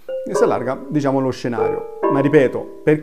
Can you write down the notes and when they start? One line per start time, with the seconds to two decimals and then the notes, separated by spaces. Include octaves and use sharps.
0.09 C5
0.34 G4 G#4 C#5 D5 B5 C6
1.58 A4 A#4 D5 G#5 A5
2.03 D4 E4 G4 D5 D#5 B5